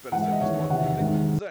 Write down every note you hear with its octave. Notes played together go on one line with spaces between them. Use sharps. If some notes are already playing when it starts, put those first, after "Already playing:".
G#2 E3 F#5
E5
D#5
E2 D#3 C#5
E5
E2 C3 D#3 F#5
E5
G#2 D#3